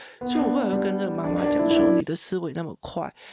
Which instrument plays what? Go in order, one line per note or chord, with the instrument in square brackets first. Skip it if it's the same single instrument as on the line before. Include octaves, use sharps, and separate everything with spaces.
[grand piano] B3
D4
G3
D4
D4
E4
E4
D4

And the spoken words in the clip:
所以我后来又跟这个妈妈讲。说，你的思维那么快，